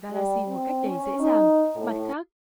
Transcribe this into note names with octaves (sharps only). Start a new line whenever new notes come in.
G3
C4
C#4
D#4
A2